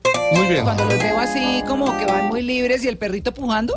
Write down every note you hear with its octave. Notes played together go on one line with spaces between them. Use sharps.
C5
F3 D5
C5
G#3 B3 D4
B4
B4
F3 G#4
G#3 B3 D4
F3 G4
G4